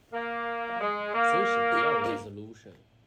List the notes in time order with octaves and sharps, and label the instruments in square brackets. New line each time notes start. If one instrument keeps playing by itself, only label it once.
[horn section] A#3
G#3
A#3